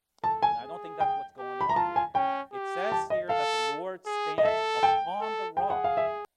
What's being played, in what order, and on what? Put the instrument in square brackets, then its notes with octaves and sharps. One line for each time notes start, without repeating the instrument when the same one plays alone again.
[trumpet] A4 [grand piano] A5
[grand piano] G#5
[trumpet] G#4
[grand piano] G5
[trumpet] G4
[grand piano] B5
A#5
[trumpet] F4 [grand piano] A5
[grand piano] G#5
[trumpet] C#4 [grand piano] G5
[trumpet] G4
[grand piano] A5
D#5
[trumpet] A4 [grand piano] F5
[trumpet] G#4
[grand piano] D#5
[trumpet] A4 [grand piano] E5
[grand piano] G5
[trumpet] A4
[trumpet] G#4 [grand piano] G5
[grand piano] F#5
F5
E5